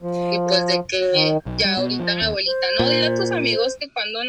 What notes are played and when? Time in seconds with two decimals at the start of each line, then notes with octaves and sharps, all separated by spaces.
0.02 F3
1.14 D#3
1.46 B1
1.65 G3
1.77 B2
2.00 F3
2.22 D#2
2.46 C5
2.79 A#2
3.52 C5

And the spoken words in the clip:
y pues de que ya ahorita mi abuelita, no, dile a tus amigos que cuando,